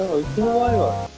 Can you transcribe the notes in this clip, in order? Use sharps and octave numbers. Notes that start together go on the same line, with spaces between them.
C#3 C4 D4 B4
A#3 D4 G4 F5
G2 E3 C4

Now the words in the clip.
だから、うちの場合は、